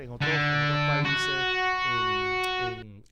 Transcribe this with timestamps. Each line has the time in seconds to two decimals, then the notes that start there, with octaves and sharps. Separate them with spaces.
0.21 D3
1.05 F#4